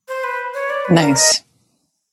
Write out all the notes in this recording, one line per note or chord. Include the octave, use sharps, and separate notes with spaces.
C5
B4
C#5
D5
B4
A4
A#4
D#5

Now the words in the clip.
Nice.